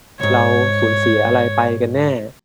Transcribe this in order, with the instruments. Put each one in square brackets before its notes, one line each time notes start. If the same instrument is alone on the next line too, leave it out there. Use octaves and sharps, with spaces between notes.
[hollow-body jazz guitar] C2 G#2 [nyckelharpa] C#5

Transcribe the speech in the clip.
เราสูญเสียอะไรไปกันแน่